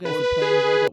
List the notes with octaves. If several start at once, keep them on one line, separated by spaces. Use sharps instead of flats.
B4
B4
G#4
B4